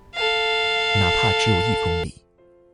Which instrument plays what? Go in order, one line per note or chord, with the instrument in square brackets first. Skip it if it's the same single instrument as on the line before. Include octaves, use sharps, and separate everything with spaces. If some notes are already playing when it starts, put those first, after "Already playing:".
[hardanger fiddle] A4 F5